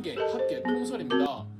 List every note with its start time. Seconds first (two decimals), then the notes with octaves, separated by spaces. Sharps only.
0.17 G4 A4 A#4 D#5 A5
0.39 C5
0.65 B3 G#4
1.10 C4 F#4 A#4 D6